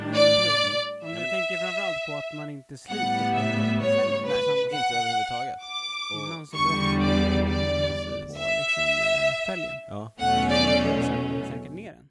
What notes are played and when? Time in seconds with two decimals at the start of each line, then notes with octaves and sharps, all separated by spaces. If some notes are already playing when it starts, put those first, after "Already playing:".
Already playing: A2 G3 D4
0.15 D5
1.06 E5
2.89 A2 G3 B3 F#5
3.34 E5
3.81 C#5
4.27 B4
4.72 F#5
5.63 D6
6.54 E2 D3 G3 C#6
7.00 D5
7.47 D5
8.38 E5
10.19 E2 B2 F#3 A3 C#4 F#5
10.50 D5